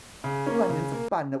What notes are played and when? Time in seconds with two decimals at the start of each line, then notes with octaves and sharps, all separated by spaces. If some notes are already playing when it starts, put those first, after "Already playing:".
0.24 C#3
0.46 A#3 C#4
0.69 C#3
0.93 A#3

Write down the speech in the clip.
不然你能怎么办呢？